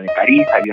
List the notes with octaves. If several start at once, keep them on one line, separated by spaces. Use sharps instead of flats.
D#5
D#5
E5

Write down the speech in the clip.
de París, había